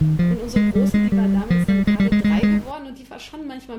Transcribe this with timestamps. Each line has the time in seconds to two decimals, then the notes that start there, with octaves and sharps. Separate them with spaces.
0.01 D#3
0.19 F3
0.56 G#3
0.75 G3
0.94 G#3
1.12 G3
1.50 F3
1.68 G3
1.87 G#3
2.00 G3
2.12 G#3
2.24 G#3
2.43 G#3